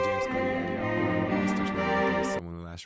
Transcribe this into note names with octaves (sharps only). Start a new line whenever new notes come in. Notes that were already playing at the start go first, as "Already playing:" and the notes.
Already playing: G4 C5
F3 A3 C4
A2 F3 C4 D#4
G3 A#3 D4 G4
G3 C4 G4 A#4 D5